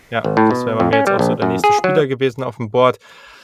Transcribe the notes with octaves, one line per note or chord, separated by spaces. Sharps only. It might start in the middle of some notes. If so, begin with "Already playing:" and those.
G#1
A2
B2
F2
C#4
G3
A#1
F#2
G#4
F#3